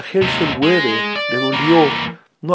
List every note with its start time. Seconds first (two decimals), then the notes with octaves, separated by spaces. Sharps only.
0.22 D#2 C3
0.63 G#3
1.16 D5
1.53 E3 A#3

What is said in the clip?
Herschel Weber le dolió no